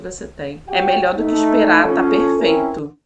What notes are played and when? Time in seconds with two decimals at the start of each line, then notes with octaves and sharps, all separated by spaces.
0.68 F3 F#4 G4 F#5 G5
1.17 A3 D#4
1.84 F3 C#4 A4
2.39 C4 C#4 E4 A#4